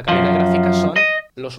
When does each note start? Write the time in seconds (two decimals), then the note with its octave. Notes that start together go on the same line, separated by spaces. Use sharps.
0.09 F#2 F3
0.96 D#5